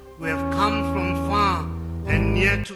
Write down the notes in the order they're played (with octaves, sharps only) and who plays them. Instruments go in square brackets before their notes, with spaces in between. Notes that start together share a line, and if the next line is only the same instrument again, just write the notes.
[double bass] E2 [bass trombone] C#4
[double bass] G#1 [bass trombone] G3